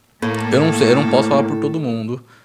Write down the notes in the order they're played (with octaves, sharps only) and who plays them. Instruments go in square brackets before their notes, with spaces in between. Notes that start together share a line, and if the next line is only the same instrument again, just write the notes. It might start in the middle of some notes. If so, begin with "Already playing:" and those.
[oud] A2 [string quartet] A3 A4 [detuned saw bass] A#3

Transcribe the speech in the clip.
eu não sei, eu não posso falar por todo mundo,